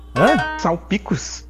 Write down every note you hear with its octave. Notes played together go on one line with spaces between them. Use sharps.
A3
F#4
D#4